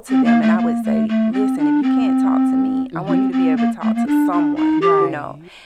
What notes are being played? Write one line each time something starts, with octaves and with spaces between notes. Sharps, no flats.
C4
A#3
A3
A#3
A3
A3
C4
D4
C4
C4
C4
A#3
A3
A#3
D4
D4
D#4
G4